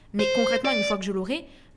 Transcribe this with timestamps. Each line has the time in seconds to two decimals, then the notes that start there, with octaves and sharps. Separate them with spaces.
0.19 C5
0.65 D5